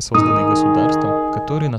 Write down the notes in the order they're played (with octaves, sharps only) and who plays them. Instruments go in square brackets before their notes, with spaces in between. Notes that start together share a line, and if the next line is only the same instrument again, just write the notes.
[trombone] D#3 [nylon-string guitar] D#4 [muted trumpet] G#4 [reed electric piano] D#6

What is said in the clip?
созданный государством, который на